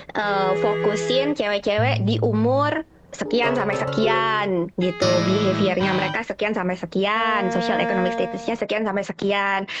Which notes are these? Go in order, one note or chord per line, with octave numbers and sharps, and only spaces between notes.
E3 G#4
A2
D4 G#4 A#4
C#3 C#4 G#4 A#4 C5 E5 A#5 D#6
F#3 A3
C3 G3 A4
C#3 F#3 F6
F#4 G#4
G#4
A2 E3 G#3 D5 D#5
G#2 D#3 G5 B5
A#3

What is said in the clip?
uh, fokusin cewek-cewek di umur sekian sampai sekian gitu. Behaviornya mereka sekian sampai sekian social economic statusnya sekian sampai sekian